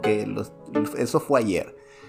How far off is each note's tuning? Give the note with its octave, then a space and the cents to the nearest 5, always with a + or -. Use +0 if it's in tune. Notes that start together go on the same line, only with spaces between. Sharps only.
G#4 +25 C5 +0 F#5 +0
D4 +15 A4 +0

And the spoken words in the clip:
que los- eso fue ayer,